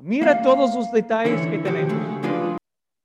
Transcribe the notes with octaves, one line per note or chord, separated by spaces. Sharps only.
A#3 F5
D3 E3 E4 C#5
D#3 F3 F#4 G4
C#3 G#3 A3 D4
F3 G#3 D4 F4 B4 D5